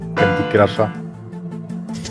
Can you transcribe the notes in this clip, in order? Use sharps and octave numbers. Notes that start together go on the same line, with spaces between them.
D3 B4 F5 F#6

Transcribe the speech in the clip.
Candy Crusha.